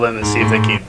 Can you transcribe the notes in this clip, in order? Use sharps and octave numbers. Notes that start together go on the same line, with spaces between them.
G#2
A2